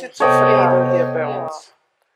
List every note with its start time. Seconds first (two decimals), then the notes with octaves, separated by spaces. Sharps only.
0.20 C3 B3 A4 C5 C#5 D#5 G5 D6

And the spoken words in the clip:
Sie zufrieden ja, hier bei ja. uns?